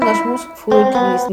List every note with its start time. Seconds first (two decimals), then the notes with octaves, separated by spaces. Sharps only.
0.02 E4
0.72 C4
0.95 B3